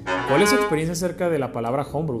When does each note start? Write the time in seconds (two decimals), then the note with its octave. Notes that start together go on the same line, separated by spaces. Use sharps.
0.07 F#2
0.17 B2
0.27 C#3
0.37 G#3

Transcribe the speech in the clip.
cuál es su experiencia acerca de la palabra homebrew.